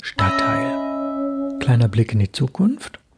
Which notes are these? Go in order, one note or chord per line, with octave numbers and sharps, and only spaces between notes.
C#4 D#5 E5 B5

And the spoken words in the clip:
Stadtteil. Kleiner Blick in die Zukunft.